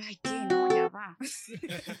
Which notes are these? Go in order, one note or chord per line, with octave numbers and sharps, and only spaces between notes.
C4
F#4
A4